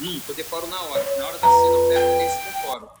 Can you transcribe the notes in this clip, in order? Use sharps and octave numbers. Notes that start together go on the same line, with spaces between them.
C#5
F2 B4 A#5
G5